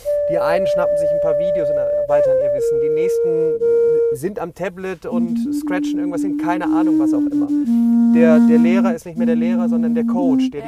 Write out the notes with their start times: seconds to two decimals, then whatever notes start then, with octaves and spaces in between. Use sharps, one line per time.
0.05 D5
2.08 D5
2.25 C5
2.41 D5
2.58 A#4
3.60 A#4
5.11 A#3
5.28 A#3
5.46 D4
5.62 D#4
5.66 D4
6.14 D4
6.39 D#4
6.63 D#4
7.14 D4
7.31 D4
7.48 D4
7.65 A#3
9.16 A#3
10.19 D4
10.23 C4